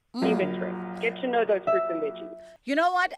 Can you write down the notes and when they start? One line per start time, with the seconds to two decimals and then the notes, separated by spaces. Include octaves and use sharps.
0.22 A#1 F#2 F5
1.67 E5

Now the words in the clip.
New mm. best friend. Get to know those fruits and veggies. You know what?